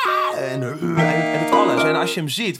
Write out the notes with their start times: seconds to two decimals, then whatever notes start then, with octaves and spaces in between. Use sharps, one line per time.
0.05 F#4 D#5 C6 F6 G6
0.97 E3 A#3 D#4 E5 G5 B6
1.52 C#4 F4 A#4 B5 D#6
1.77 A#4 D#5 E5 D6